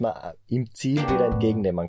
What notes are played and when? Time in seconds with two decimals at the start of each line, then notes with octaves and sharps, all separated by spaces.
0.97 A#3 D4 G4
1.08 F#3 B3 F#4
1.31 F#2 A2